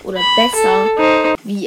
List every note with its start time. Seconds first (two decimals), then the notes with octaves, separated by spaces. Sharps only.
0.17 B5
0.55 A4
0.98 D#4 C5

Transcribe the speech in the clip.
oder besser wie